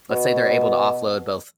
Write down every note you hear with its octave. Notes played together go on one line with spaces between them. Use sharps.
B2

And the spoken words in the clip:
let's say they're able to offload both,